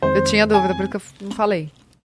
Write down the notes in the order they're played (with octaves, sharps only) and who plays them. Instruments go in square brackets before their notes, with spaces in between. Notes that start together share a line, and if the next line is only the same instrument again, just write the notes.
[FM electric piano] F2 D#3 G#3 C4 [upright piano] C5
[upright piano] G#5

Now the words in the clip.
Eu tinha dúvida, por isso que eu não falei.